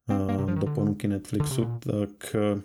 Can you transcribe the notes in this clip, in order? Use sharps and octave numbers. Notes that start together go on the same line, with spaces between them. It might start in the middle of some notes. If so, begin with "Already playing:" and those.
C4
A#3
C3
F3
D#3
D3
D3
C3
A#2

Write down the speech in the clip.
do ponuky Netflixu. Tak,